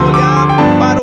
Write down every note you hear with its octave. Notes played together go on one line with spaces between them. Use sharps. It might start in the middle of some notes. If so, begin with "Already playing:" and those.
Already playing: D2 C3 F3 A3 C6
D6
C6
G5
G2 F3 B3 D4 A5